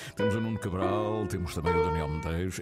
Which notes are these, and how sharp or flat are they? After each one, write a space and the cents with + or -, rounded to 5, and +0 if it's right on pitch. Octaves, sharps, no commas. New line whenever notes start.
B4 -10
F4 +35
A#4 -45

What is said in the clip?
Temos o Nuno Cabral, temos também o Daniel Medeiros.